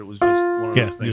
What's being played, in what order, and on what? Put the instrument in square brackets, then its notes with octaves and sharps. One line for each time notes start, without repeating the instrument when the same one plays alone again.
[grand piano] F4